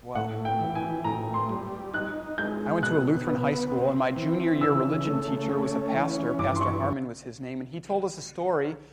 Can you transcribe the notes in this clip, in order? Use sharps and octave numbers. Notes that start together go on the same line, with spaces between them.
A2 F#5
G5
E3
G#5
A2 A#5
C6
G3
D#4 F#6
G#3 G6
B2 F#6
B3
C4
E3
C#3 E6
A3
C#4
E3
G2 D6
C6
C#6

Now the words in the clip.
well. I went to a Lutheran high school, and my junior year religion teacher was a pastor. Pastor Harmon was his name, and he told us a story